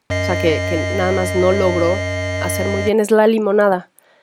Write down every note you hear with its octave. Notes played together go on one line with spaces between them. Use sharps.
F#2 D#5 C7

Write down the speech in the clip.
o sea, que, que nada más no logro hacer muy bien, es la limonada.